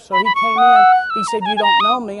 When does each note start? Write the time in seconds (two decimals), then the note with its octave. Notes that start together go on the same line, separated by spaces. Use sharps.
0.12 B5
0.25 B5
0.35 C#6
0.58 F#5 D#6
0.76 E6
0.93 F#6
1.10 E6
1.27 A#5
1.41 A#5
1.46 G#5
1.57 G#5
1.63 A#5
1.80 D#6